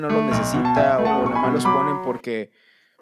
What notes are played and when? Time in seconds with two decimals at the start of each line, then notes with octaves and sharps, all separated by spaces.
0.09 A3
0.31 B1
0.54 B2
0.65 A5
0.76 B1 E5 G#5
0.98 A3
1.05 F#5 A5
1.21 B1
1.26 C#6
1.35 G#5 B5
1.43 B2
1.65 F#3 B5 D6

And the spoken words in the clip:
no lo necesita, o, la no, más no. los ponen porque,